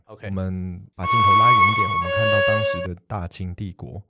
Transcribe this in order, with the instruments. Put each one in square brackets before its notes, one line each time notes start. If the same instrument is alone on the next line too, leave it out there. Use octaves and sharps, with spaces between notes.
[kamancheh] C#6
C#5